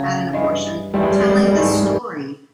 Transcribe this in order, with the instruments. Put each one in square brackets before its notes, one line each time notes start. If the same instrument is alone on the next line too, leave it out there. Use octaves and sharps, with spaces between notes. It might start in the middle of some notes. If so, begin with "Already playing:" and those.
Already playing: [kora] C#3 F#3 A3
G2 E3 G#3
[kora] E3 A3 C4 [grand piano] G3
[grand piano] G#3
G3
G#3
G3
G#3
G3
[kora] G#2 E3 A3 [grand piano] G#3
[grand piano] G3
G#3
G3